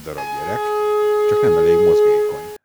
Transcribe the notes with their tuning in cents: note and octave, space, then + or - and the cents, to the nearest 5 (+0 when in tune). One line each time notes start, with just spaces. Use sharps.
G#4 +20